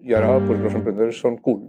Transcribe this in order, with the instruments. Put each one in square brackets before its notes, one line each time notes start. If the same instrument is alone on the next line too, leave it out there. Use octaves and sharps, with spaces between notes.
[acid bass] G2 [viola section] G3 A#3